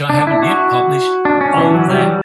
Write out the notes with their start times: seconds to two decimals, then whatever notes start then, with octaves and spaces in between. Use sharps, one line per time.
0.10 D4
0.27 E4
0.42 F#4
1.25 D4
1.41 C#4
1.57 E3
1.74 F#3
1.91 G3